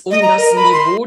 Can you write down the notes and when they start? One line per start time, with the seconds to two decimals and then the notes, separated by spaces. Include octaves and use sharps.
0.11 D#5
0.22 A#5
0.38 A#4
0.56 B5
0.73 C6